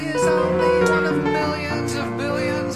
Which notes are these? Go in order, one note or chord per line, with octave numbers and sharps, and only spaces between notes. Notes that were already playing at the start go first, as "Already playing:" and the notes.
Already playing: D3
B4
F#3
C5
F#3
B4
F#3 A#4
D3
A4
D3
A#2
A#2
F3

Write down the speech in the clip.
is only one of millions of billions